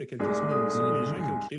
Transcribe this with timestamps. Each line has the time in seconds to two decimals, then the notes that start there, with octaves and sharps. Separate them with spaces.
0.20 C2 G#2 A3 G#4 D5 D6
0.49 A4 D5 D#6
1.20 G#5